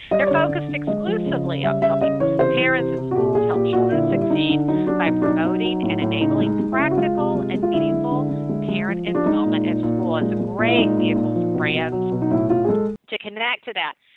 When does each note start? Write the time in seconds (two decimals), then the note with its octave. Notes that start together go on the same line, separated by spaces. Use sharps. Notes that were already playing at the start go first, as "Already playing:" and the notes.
0.11 G3 D#5
0.20 D5
0.27 C#5
0.31 D3 D5
0.49 D3
0.68 D3
0.87 G#3 D#5
1.07 F3
1.26 C#3
1.44 C#3
1.63 G3 E5
1.82 C#3 E5
2.01 C#3 D#5
2.20 E3 C#5
2.39 C3 C5
2.59 E3
2.78 C3
2.97 C3
3.11 F#4
3.16 A#2 G4
3.35 A#2 G#4
3.54 A#2 G4
3.73 A#2 F#4
3.92 D3 E4
4.11 G3
4.21 E4
4.30 D3 D#4
4.49 D3
4.68 F#3 D#4
4.87 F#3 D4
5.06 B2 D#4
5.22 D4
5.25 F#3 D#4
5.45 F#3 D#4
5.64 F#3
5.83 A2
6.02 A2
6.21 C#3 D#4
6.39 G#3
6.46 D#4
6.59 G#3
6.72 E4
6.79 C#3
6.91 F#4
6.97 G#3 F4
7.16 C3
7.35 G#3
7.54 G#3
7.63 F4
7.73 D3 E4
7.92 G#3
8.12 D3
8.30 D3
8.49 G#3
8.68 G#3
8.88 F3
9.07 F3
9.15 D4
9.26 G#3 D#4
9.45 A#2
9.64 A#2
9.83 A#2
10.03 A#2
10.21 G#3
10.40 G#3
10.59 A#2
10.67 E4
10.78 G#3 D#4
10.97 A#2
11.16 A#2
11.35 F3
11.54 B2
11.74 B2
11.92 F#3
12.12 B2
12.22 D#4
12.31 A2 E4
12.50 A2 F4
12.64 G#4
12.69 G#3 A4